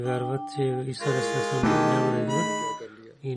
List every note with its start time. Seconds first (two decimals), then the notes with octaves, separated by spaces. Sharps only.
0.04 D4 G5
1.00 G#3 F4 A#4 C#6
1.63 D#3 E3 A3 D4 G4 G#4 D#5 A5
2.29 B5